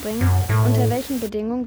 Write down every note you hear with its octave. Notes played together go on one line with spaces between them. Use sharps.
F#2
A2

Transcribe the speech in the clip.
bringen, unter welchen Bedingungen